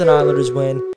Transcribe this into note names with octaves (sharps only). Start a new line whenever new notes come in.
B4
A4
F#4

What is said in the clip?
an Islanders win.